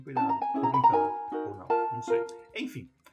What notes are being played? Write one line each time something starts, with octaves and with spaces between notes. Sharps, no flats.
C#4 E4 G#4 A5
A#5
G#5
C#4 E4 G#4
A#5
B5
A#5
D#4 F#4 A#4 G#5
D#4 F#4 A#4
F4 A#4 A5
F4 A#4